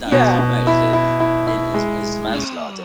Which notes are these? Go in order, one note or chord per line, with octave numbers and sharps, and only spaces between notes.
B2
B2
E4
E4
E4
E4
G#3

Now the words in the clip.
not, Yeah. it's not right. Is it, it, it is is manslaughter,